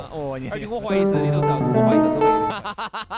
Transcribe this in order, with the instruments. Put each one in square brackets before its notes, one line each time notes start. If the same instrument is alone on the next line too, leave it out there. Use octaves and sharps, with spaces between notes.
[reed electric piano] G3
D3
A4
B2
A3
D#4
A4